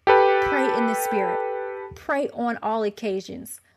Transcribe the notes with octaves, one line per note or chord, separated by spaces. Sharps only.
G4 A4 B4